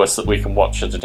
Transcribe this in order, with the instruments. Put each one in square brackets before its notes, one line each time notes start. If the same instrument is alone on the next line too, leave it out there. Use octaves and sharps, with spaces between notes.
[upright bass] G#1 G#3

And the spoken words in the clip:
us that we can watch it at